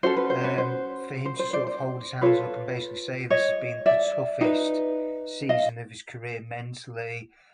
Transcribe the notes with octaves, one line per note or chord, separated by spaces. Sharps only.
C#4 F#4 A4 C5
B4
C5
B4 C#5
C5
C5
C5
C5 D5
C5
F4 A4 B4 C#5
C#5 D#5
D5 E5
D#4 G4 B4
D#5 F5